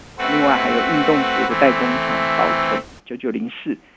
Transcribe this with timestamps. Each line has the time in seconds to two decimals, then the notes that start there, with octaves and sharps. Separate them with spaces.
0.18 A3 C4 F#4 B4
1.47 E3 A3 C4